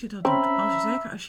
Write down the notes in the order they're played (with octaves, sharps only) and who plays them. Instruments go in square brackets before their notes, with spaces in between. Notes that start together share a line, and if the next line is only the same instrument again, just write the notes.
[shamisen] C4 [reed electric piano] C#4 [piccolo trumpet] E5 [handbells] A#5 B5